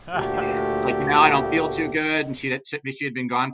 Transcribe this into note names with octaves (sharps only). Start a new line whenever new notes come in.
D2 A#2 A3 F#4 G4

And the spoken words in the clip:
like you know, I don't feel too good, and she had, she had been gone